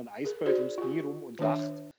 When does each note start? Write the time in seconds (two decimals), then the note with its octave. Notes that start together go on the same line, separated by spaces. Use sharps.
0.25 G#4 A#4
0.46 D#4 F#4 G#4 C5 D5
0.78 F4 G4
1.39 D#3 D4 C#5 E5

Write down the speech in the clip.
einen Eisbeutel ums Knie rum und lacht.